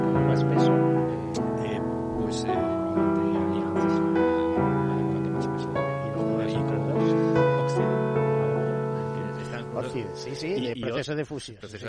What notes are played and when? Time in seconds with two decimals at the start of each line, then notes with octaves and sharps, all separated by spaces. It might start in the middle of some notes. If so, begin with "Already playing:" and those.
Already playing: C#3 E3 G3 B3
0.15 C#3
0.56 E3 G3 B3
0.96 E2
1.36 B2 A3
1.76 E2
2.15 B2 A3
2.48 F#4
2.55 F#2 E4
2.96 E3 G3
3.35 F#2
3.76 E3 G3
4.15 E2 B4
4.56 C#3 G3 B3
4.95 E2
5.35 C#3 G3 B3
5.75 C#3 C#5
6.15 E3 A3
6.55 C#3
6.95 E3 A3
7.35 C#3 B4
7.76 F#3 A3
8.15 C#3 A4
8.55 F#3 A3